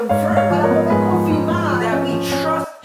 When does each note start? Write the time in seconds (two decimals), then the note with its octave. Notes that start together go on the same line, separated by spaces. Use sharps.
0.09 G#2 C#5 F5
0.30 G#2
0.37 C#5 F5
0.50 F3
0.64 A#4 C#5
0.70 B3
0.90 G#2 G#4 B4
1.11 F3
1.31 G#2
1.51 G#2
1.71 F3
1.92 C#4
2.11 F3
2.32 C#4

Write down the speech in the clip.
confirm poder confirmar that we trust